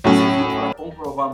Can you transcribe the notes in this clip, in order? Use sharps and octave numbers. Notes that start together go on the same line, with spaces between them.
A2 F#3 C#4